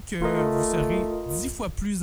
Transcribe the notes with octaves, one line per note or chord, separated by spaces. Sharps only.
A3 F4 A#4 D#5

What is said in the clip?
que vous serez dix fois plus